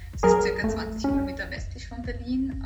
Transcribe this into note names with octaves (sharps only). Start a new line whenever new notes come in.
F#3 G#4 A#4
A3
C#4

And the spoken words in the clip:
Es ist circa 20 Kilometer westlich von Berlin.